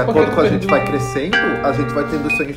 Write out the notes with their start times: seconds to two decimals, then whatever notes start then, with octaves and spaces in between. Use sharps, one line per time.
0.17 G#2 B3
0.69 G4
1.33 A#3 G4 G6 G#6 F#7
2.30 D#7